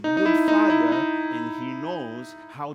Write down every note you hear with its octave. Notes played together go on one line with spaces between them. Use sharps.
D#4
D#4
E4
D#4
E4
D#4